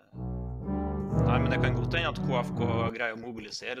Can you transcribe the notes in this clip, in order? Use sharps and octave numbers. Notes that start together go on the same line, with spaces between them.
B1
D2 G3
C#2 A#2 D#3 E3
G#1 B2
D3 F#3
F#2 A#2 D#3 E3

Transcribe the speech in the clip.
Nei, men Det kan godt hende at KFK greier å mobilisere.